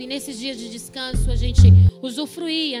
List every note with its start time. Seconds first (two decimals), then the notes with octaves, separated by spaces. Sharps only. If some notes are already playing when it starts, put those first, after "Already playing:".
1.14 E1
1.58 F#2